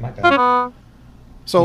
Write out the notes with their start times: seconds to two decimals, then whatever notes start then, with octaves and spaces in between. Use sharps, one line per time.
0.24 F4
0.31 C#4
0.37 B3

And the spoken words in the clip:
My bad. So.